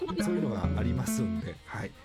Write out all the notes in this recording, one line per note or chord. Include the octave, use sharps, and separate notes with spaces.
F#3
G#3
E2 C#3 F#3
A3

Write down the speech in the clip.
そういうのがありますんで、はい。